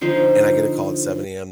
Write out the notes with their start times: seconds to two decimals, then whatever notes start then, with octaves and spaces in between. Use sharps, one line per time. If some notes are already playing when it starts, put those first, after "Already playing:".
0.01 D3 F3 D#4 C5